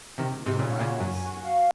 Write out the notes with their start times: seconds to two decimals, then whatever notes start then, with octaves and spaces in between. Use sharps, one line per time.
0.18 C3 D#3 D#4
0.40 D#4
0.46 G#2 C3
0.59 A#2 C#3 C#5
0.80 A#2 C#3 F#4
1.00 F#2 G#5
1.21 F#4
1.42 F5